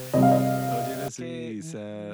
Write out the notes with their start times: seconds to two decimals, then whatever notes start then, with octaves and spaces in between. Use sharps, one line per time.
0.14 C3 G3 D#5
0.22 F5
0.32 D#5